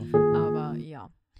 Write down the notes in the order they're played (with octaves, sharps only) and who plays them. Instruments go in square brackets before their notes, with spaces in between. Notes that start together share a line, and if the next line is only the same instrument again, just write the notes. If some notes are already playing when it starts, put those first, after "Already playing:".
Already playing: [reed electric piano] D#3 A#3 F4
[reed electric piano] D#3 A#3 F4 [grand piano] G#4